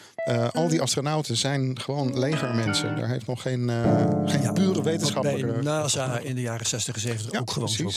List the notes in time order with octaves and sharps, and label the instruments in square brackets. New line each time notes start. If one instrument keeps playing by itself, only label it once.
[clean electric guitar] E5
B3
[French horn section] C#4
[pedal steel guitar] A3 E4 D#5
[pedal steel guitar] D#3 F#5 F6 [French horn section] G3 D4
[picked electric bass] G#2 [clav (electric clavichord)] D3 F3 A3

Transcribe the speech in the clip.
Eh, al die astronauten zijn gewoon legermensen. Daar heeft nog geen, eh, geen Ja, pure Wat wetenschapper. bij NASA in de jaren 60 en 70 ja, ook gewoon precies.